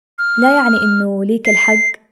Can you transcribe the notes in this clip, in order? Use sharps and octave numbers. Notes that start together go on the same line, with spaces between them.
F6
C7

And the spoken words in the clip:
لا يعني إنه ليك الحق